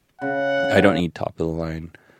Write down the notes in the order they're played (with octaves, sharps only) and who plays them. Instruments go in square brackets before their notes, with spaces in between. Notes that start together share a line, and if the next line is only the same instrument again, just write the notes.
[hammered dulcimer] C#3 [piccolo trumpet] F#5